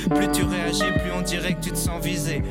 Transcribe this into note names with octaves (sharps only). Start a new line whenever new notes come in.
D3
D#5